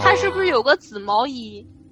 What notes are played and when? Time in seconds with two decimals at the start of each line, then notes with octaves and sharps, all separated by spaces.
0.03 B4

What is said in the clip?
她是不是有个紫毛衣？